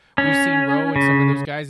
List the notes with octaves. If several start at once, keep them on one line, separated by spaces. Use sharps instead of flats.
C#4
C#3